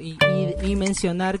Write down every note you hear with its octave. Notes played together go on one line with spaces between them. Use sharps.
D3 D5
B1